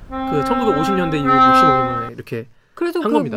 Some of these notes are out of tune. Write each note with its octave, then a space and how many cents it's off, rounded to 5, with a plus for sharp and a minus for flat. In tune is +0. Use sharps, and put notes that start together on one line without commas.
C4 +20
C4 -10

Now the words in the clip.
그 1950년대 이후로 65년 만에 이렇게 그래서 한그 겁니다.